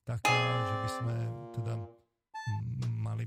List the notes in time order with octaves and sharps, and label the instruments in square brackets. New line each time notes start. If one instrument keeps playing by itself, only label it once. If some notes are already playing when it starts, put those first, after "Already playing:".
[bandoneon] C4 D5 [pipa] G#4
[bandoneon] A#2
A5